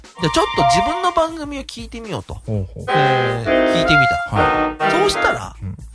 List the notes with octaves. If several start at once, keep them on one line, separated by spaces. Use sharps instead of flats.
A#5 C6 D6
F5
G#3 B3 C4 G4
F#3 A3 A#3 C4 D#4 E4
F5
D3 D#3 F#3 B3 D#4
D#3 E3 G3
F2 A#2 D#4 F5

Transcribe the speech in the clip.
じゃあちょっと自分の番組を聞いてみようと。ほうほう。えー、聞いてみた。はい。そうしたら、うん